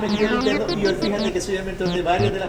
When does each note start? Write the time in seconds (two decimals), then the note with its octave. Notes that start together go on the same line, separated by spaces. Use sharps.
0.09 G#3
0.19 A3
0.31 B3
0.41 C4
0.52 D4
0.69 F4
0.85 E4
1.02 E4
1.19 A3
1.86 F3
2.19 A2